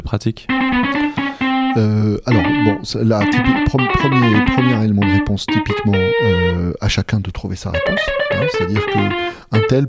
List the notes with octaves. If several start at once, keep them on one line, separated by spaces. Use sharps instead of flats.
C4
C4
B3
C#4
D4
C#4
C4
D4
C#4
D4
D4
B3
C4
D4
G4
F#4
E4
F#4
F4
B3
C4
C#4
D4
D#4
G#4
A#4
C#5
D5
D#5
C#5
D5
C#5
B4
A4
G#4
G4
F4
F4
A4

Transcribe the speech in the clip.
pratique? Euh, alors, bon, la premier, premier élément de réponse, typiquement, à chacun de trouver sa réponse. Hein, c'est-à-dire que un tel